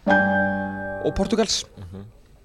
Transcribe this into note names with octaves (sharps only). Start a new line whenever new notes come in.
G2 D5 G5 G#5 G6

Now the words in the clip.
og Portugals